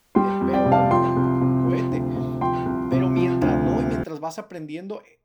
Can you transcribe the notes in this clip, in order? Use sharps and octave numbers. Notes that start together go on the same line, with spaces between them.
G3 G5 C6
F2
D5 G5
C3
F5 A5
F3 G5 C6
C2
C3
F3
D2
C3
F3 G5 C6
C2
C3
F3
D2
C3